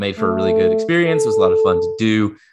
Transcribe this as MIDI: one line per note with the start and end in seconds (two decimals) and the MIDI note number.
0.18 0.85 57
1.05 1.97 69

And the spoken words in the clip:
made for a really good experience. It was a lot of fun to do.